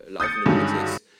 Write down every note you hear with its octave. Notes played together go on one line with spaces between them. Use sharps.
D#6 G6 A6 C#7
G2 D3 D#3 F#3 G#3 C#4